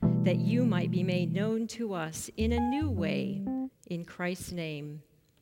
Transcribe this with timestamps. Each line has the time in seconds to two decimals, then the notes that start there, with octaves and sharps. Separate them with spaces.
0.02 B2 E3 G3 A3
2.40 D#2
2.58 G#5
2.82 F#2
2.98 G3
3.47 C4